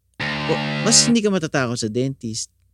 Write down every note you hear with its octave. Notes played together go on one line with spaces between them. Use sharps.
D2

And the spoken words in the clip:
Mas hindi ka matatakot sa dentist.